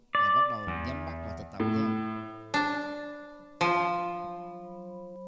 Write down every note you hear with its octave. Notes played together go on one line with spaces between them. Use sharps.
D5
E2
A2
D4
F3